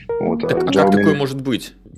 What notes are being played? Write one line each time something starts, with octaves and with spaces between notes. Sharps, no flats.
A#4
A#3
B4
F#4
C#4
F5
G#6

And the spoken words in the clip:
Вот, а так, а, а как такое может быть?